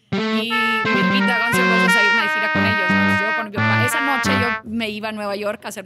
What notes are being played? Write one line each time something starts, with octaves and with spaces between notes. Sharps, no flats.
G3
A3
A4
A3 C5
G3
F#3
G3
A#4
F#3 C5
A#4
D#4
G2
G2
A2 D4
A#3
G2 A3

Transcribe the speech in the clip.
Y me invita a Guns N' Roses a irme de gira con ellos, ¿no? Entonces yo con mi papá, esa noche yo me iba a Nueva York a hacer